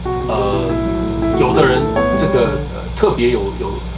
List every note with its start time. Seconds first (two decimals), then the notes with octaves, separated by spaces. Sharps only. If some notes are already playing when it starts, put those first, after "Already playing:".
0.05 B2 F#4
0.21 B2 F#4
0.37 B2 G4
0.53 B2 E4
0.69 A2 E4
0.86 F#3
1.01 A2
1.17 A2 E4
1.32 A2 F#4
1.49 E3
1.54 G4
1.65 E3
1.76 A2 A4
1.96 B3 C#5
2.13 G3
2.28 G3
2.44 D3